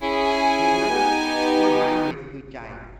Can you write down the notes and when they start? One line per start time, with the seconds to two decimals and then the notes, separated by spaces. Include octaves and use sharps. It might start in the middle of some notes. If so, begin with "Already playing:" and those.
Already playing: C#4 E4 G#4
0.21 G#5
0.93 B3 D#4 G4